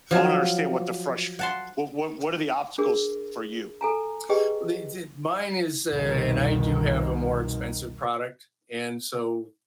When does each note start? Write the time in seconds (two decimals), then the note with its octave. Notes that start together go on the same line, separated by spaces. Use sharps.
0.11 F3 F#3
1.39 F#5 A5 C6
2.78 D4 G#4 A#4
3.81 A4 G#5 A#5
4.29 G4 G#4 B4 D#5 G5
5.91 C2 F2 B2 D#3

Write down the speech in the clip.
i want to understand what the fresh what, what, what are the obstacles for you the, the, mine is uh, and i do have a more expensive product and so